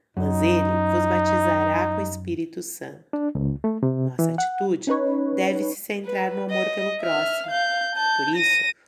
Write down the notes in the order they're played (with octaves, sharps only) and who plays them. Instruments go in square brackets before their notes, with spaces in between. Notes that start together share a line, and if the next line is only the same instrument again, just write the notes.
[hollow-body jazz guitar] F#2 [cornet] D#4
[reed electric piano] D4
C#2
A3
C3
E3
F#5
[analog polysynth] C#4 D#4 B4 C#5
[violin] B4
D#5
E5 F6
F5 G6
A5 G6
A#6 D#7